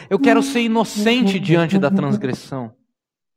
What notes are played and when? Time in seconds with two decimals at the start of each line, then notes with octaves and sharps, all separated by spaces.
0.19 C#4
0.95 G#3
1.21 G3
1.46 D#3
1.71 G3
1.91 G3
2.08 G#3